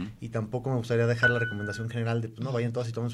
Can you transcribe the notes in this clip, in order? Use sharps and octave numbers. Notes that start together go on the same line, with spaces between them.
F#6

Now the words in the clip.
y tampoco me gustaría dejar la recomendación general de, pues, no, vayan todos y tomen